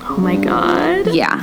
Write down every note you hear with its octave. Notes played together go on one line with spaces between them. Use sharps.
C#3
G2
G2
F3
F3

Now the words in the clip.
Oh my god. Yeah.